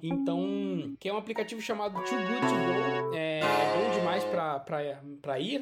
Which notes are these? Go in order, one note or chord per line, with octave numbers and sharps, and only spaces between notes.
C#4
A#5
F#4 C#5 B5 D6
C3 A3 E4 A4
G#2 F4